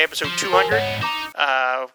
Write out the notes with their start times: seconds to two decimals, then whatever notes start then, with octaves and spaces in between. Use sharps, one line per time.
0.25 F3
0.53 A#4 G#5 A5
0.72 G#2 B3 C#5 F#5
1.02 D#4 A#5 D6 E7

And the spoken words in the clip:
episode 200, uh,